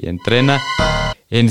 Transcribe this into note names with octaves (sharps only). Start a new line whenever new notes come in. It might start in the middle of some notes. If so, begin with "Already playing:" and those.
B5 C6 F#6
D1 D#3